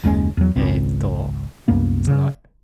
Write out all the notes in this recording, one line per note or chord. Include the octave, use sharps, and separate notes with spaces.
F#1 D#2 G#3 C#4
E2 F#3
G#1 C#2 C4
C2 F#2 A#3 B3
C#3